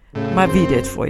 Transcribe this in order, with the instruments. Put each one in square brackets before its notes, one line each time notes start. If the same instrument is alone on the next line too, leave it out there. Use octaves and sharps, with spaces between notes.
[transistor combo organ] A2 [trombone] C#3
[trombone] F#2 [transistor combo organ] C4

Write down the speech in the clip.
maar wie dit voor